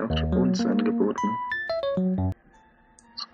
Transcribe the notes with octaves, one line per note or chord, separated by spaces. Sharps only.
D#2
F#3
A#3
B5
A6
E5
C#5
F#3
F#2